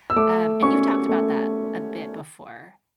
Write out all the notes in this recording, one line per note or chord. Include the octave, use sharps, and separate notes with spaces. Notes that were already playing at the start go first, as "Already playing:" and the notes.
E6
A3 D6
C#4 C#6
A3